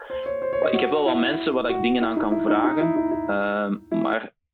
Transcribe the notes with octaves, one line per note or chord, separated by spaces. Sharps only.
C5
C#5
C5
C#5
D#5
F#4
E4
F#4
E4
D#4
E4
D#4
D#4
E4
D#4
E4
E4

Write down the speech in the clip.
ik heb wel wat mensen waar ik dingen aan kan vragen. Ehm, maar